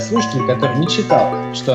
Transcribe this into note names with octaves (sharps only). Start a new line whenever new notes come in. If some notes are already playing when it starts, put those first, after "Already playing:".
Already playing: A2
D5 F#5 C6
G4
D5 F#5 C6
B2 A4
C5 G5 B5
A4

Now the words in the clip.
слушателей, который не читал, что